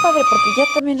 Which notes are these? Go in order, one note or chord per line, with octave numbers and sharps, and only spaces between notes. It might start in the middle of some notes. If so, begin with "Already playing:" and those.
Already playing: D#6
D6